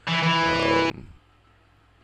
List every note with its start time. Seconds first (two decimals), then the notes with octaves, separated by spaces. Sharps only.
0.08 E3
0.23 E3